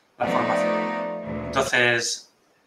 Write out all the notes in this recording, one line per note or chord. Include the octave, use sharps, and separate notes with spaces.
F3 A3 B3 D#4 D5
D2 A#2 E3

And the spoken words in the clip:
la formación. Entonces,